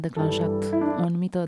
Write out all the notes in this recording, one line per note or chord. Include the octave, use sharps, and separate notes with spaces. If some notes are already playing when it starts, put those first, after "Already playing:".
G2 E3 G3 A4
E4
D4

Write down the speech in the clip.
declanșat o anumită